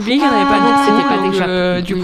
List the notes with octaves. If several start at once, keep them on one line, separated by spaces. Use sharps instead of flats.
C#4 G#5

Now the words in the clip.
public, il n'y en avait pas, Pas de- beaucoup. c'était pas donc, déjà- euh, du Mm.